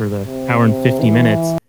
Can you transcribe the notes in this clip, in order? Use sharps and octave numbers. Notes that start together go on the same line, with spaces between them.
C3
C3
E3